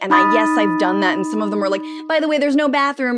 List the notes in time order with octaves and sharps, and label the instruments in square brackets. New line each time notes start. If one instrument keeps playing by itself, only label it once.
[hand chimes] D#4 B5 D#6 A6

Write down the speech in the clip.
And I, yes, I've done that. And some of them are like, by the way, there's no bathroom.